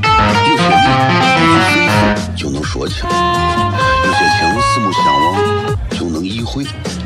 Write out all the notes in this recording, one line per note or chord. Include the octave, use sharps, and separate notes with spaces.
A4
G#2
A#4
F3
G5
C3
F3
C4
E3
F#3
D4
G#2
F4
C5
G#5
C#5
B5
G#4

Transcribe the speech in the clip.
有些理一句肺腑就能说清。有些情四目相望就能意会，